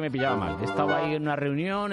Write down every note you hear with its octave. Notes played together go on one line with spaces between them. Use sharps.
F#5
G2 F5
G2
F5
G2
F5
G2
E3 F#5